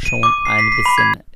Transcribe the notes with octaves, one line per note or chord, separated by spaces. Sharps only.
D#7
D6
C7
B6
B6
B5
G#6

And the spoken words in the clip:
schon ein bisschen